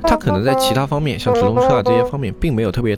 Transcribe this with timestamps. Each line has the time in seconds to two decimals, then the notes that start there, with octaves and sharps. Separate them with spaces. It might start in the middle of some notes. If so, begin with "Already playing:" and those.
0.04 E4
0.09 D#4
0.29 D4
0.48 C4
1.27 B3
1.34 A#3
1.42 B3
1.56 B3
1.63 C4
1.72 B3
1.86 B3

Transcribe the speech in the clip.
他可能在其他方面，像直通车啊这些方面，并没有特别。